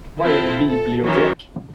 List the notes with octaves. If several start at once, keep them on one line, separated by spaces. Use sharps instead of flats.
C4 E4 F4 A4
A4
D#3 E3 F#3 C#4